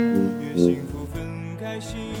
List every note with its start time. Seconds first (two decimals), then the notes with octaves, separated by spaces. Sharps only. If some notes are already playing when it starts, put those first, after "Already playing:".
Already playing: A#3
0.12 G2
0.56 F2